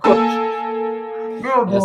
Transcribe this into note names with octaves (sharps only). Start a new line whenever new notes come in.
A#3 A4 G#5 A5 E6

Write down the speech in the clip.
qual- Meu Deus.